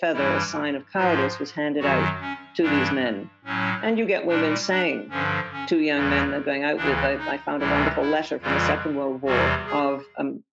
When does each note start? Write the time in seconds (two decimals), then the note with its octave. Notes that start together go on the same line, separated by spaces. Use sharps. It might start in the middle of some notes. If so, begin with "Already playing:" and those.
0.13 G2 E3 G3 E4
0.96 G#2 F3 F4
1.79 F#2 D#3 F#3 F#4
2.21 C#4
2.62 G2 E3 G3 D4
3.45 A2 F#3 C#4
4.27 A#2 G3 D4
4.69 D4
5.10 G2 D3 F3 C#4
5.52 C#4
5.94 E2 C#3 E3 G3
6.76 D2 C#3 E3 D4
7.18 D#4
7.59 D2 C3 E3 G3 E4
8.00 E4
8.42 F2 C#3 E3 G3 F4
9.25 E2 C3 E3 G3 F#4
9.66 G#4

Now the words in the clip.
feather, a sign of cowardice, was handed out to these men. And you get women saying two young men they're going out with. I, I, found a wonderful letter from the Second World War of um,